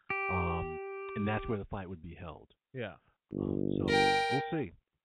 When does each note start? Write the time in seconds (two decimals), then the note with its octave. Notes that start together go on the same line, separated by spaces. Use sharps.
0.10 G4
3.32 G1
3.88 A#4 G5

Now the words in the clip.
Um, and that's where the fight would be held. Yeah. Um, so we'll see.